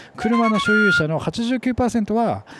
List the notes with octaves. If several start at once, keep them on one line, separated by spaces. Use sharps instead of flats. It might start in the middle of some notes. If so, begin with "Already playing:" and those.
F#5
C6
C#6
C#6
F6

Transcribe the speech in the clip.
車の所有者の89%は、